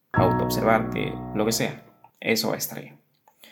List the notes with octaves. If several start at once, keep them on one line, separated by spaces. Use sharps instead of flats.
B1 A#5 C#6 E6 G#6